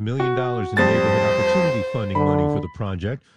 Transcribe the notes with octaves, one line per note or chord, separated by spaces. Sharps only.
F#4
F2 G3 C5 A6
D3 B5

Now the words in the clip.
million in neighborhood opportunity funding money for the project.